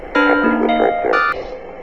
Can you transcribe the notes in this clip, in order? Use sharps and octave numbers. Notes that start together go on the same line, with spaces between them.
D4 B4 C5 B5 F6 A#6
A#3 D#4
D#5 F5
D6 D#6 F6 F#6 A6 D7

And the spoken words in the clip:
had this list right there.